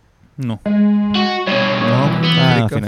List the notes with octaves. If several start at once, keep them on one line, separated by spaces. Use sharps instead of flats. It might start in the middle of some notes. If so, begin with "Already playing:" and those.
G#3
F#4
G2 B2 C#5
E3
B3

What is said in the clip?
Nu. Nu? A, Frică, în fine.